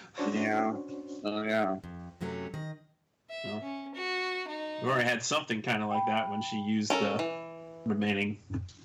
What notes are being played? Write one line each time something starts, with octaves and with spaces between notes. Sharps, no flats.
C#4 D4 F#4 C5 C#5
F2
F#2 C3 F#3 A3 C#4
D#3 D#5
E5
C#4
F#4
D#4
G5 B5
C#4 A4 A#4 D7
E3